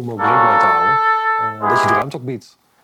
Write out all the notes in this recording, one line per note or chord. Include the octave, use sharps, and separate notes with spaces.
G3 A#3 C#4 F#4 A4
G#3 B3 E4 G4 G#4